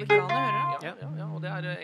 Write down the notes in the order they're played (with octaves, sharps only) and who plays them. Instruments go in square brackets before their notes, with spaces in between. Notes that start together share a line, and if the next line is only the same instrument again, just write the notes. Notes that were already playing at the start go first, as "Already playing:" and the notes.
Already playing: [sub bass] C#3
[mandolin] G#4
F4
[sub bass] C#3
D#3